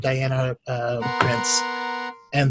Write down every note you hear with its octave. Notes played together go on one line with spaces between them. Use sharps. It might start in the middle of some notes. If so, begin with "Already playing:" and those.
B3 A#4 F#5 A#5 C6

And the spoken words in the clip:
Diana uh, Prince." And